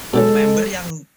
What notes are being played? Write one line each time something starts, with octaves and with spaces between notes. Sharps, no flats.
B2 D3 F#3 G#3 A4